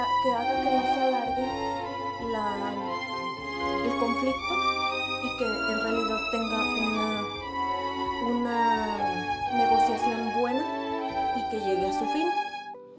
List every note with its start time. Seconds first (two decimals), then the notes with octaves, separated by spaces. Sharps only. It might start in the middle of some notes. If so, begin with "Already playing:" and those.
Already playing: B5
0.37 C4 D#4 F#4 G5
1.38 C#4 F4 A4 A#5
1.89 B5
2.40 C4 F4 A4
2.91 C6
3.41 C#4 F4 G#4 C6
3.91 C#6
4.42 C4 D#4 G4 D6
4.93 D#6
5.43 A#3 C#4 E4 F6
5.94 E6
6.45 B3 D#4 G#4 D#6
6.96 D6
7.47 C#4 F#4 A4 B5
8.48 D4 F#4 A4 A#5
8.99 G#5
9.49 A#3 D#4 F#4 G5
10.00 G#5
10.50 C#4 E4 A4 A5
11.01 G5
11.52 D4 G4 G5
12.03 G#5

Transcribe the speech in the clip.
que haga que no se alargue la, el conflicto y que en realidad tenga una, una negociación buena y que llegue a su fin.